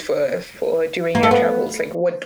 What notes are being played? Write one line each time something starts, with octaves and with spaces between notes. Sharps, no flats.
A#3
A3
B3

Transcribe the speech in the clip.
for for during your travels? Like, what